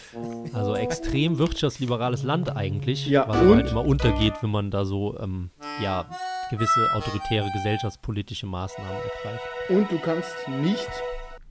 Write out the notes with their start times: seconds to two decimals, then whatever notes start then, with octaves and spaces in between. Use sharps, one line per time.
0.13 A#2
0.54 B3
0.98 E4
2.08 C#3
3.33 C2 B3 E4 F#4 D5 F#5
3.81 B1
3.99 D4 B4 D#5
5.59 D3
6.11 F#4
6.58 E5
6.98 D#3
7.19 G5
7.40 G5
8.64 B4 E5 F#5 A#5